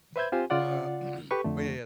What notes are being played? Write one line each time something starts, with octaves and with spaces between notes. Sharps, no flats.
B4 C5 E5 B5 G6 G#6
C4 F4 G4 C5 G#5
C#3 F4 D5 F#5
G4 A4 B4 C#6
F2 D3 A3